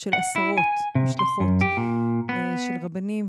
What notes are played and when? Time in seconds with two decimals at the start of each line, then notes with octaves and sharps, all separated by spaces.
0.13 F#5
0.36 E4
0.58 G#5
0.95 C3
1.19 C6
1.40 F#2
1.61 G4
1.77 A#2
2.29 B3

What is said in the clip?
של עשרות משלחות אה, של רבנים